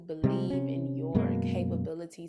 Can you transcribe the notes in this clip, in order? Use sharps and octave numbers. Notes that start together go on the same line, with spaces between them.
C3 G3 G#3
C3 C#4
F#2 B2 G#3 A#3